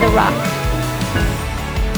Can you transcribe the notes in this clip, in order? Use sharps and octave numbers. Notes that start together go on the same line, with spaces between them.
D#1 A2 E3 D#5 C6 C7
A#2 A#3 D4 E7
E6 C#7 D#7
B1
A1 E3 G#3 F#6 G#6 F7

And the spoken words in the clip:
the rock.